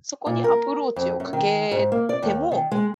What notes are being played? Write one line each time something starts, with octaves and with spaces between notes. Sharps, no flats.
A#2
A#4
F2
F#2
D#3
G#2
A#3
D5
D#2
D#3
G#3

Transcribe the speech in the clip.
そこにアプローチをかけても、